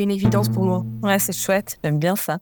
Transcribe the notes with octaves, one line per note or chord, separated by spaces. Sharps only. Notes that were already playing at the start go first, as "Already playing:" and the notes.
A#2 A3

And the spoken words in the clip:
une évidence pour moi. Ouais, c'est chouette, j'aime bien ça.